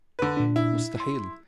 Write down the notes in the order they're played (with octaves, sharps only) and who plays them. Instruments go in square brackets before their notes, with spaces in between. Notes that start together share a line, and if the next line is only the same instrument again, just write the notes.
[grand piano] D3 B4
[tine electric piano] A#2 D4
[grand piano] E4
[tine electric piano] C6